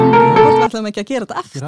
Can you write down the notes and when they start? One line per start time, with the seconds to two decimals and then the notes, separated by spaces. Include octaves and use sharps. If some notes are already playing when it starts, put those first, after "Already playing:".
Already playing: C3 F3 A3 A4
0.13 A#4
0.36 A4